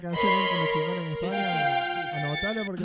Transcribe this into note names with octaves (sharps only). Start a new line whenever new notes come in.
A#4 C#5 D#5 B5 C6
A#4
F4 F5 G5
A6 C#7